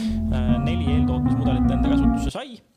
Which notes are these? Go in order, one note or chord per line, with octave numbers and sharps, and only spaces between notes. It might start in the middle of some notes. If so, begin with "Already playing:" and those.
Already playing: A3
E1
E1
C#3 A#3
F2
D2 B3
D2
A#2 C4
B1 B3
A#1 A#3
A#1 C#4
A1 A#3